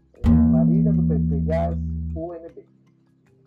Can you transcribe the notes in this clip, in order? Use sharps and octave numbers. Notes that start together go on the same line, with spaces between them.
D#2 E3